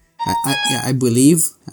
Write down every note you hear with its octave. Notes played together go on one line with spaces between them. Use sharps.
A#5
G#5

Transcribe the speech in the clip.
I, I, I believe